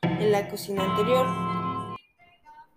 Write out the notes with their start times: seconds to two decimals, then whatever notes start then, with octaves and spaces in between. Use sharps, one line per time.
0.03 B2 E3 F3
0.77 D1 F2 E4 C6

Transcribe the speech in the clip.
en la cocina anterior.